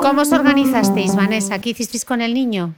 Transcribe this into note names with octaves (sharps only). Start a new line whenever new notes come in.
D4
C4
C#4
C4
B3
G3
F#3
G3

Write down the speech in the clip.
¿Cómo os organizasteis, Vanessa? ¿Qué hicisteis con el niño?